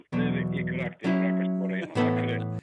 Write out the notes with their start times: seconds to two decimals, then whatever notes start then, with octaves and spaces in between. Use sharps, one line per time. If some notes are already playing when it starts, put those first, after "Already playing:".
0.12 E2 B2 F#3
1.04 F#3 C#4 E4
1.95 A2 E3 B3 A4